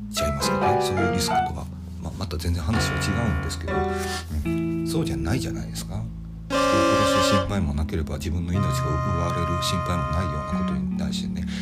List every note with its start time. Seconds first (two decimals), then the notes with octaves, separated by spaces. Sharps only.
0.17 E5
0.40 G3 G#4 B4 C5
0.61 F#4 G4 B4 D5 G#5
0.97 F3 A#3 F5
1.28 F#5 A5
2.73 F#1
3.68 G3 F#4
6.50 C#4 C5 D5
8.54 C3 F4 D#5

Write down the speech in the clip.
ちゃいますけどね。そういうリスクとは、まあ、また全然話は違うんですけど、うん、そうじゃないじゃないですか。人を殺す心配もなければ自分の命が奪われる心配もないようなことに対してね。